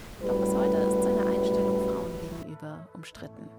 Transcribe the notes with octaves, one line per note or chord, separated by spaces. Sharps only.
F#2 A2 G3 B4